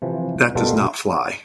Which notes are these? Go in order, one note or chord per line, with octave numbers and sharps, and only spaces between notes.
C3 E3 F3
B2 G3 F4 A4 A#4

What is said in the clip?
that does not fly.